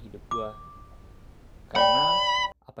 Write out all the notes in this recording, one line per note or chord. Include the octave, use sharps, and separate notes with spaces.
D6
C#5 D5 G5 B5